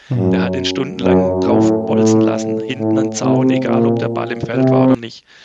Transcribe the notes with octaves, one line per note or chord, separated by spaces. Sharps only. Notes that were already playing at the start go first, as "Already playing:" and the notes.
F#2
F#2
A2
A2
A2
C3
A#2
C3